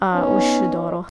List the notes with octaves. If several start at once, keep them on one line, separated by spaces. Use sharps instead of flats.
B3 C#4 D#4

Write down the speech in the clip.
آه وش دوره.